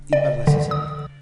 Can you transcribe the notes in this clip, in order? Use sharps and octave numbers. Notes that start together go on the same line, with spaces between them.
D5
D3
D#6